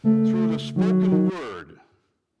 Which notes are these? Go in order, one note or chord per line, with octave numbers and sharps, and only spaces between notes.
C#3 A3
D#3 F#3
D#3